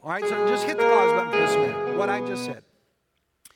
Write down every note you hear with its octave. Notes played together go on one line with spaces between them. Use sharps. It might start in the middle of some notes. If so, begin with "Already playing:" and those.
B2 F#3 G#3 G#4
A#3 A#4
F#2 C#3 E3 G#3 G#4
B2 B3